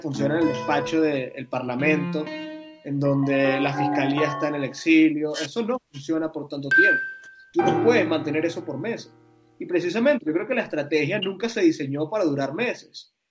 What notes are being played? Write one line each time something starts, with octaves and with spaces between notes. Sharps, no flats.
A2 E4
B4
F3
D#4
F4 C6
F5 C6
G4 A4 B4 C#5 G5 C6
D4 F4 A#4 C5 F#5 G#5
F#4 F5
F#4 B4 C5 E5 A5 C#6
G6
A#2 D#3 B3 F#4 G4 G5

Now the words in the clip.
funciona en el despacho del Parlamento, en donde la fiscalía está en el exilio? Eso no funciona por tanto tiempo. Tú no puedes mantener eso por meses. Y precisamente yo creo que la estrategia nunca se diseñó para durar meses.